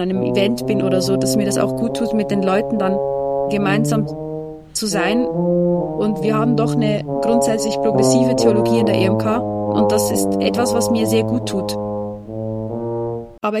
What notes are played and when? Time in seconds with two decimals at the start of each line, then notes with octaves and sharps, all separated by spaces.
0.14 B2
0.58 C3
1.01 C3
1.44 C3
1.87 C#3
2.30 C#3
2.75 C#3
3.60 D3
4.04 D#3
4.91 E3
5.34 F3
5.77 D#3
6.21 D3
7.07 C#3
7.51 C#3
7.93 C3
8.37 A#2
8.80 A2
9.24 G#2
9.67 G#2
10.10 G2
10.53 G#2
10.96 A2
11.40 G#2
12.26 A2
12.69 A#2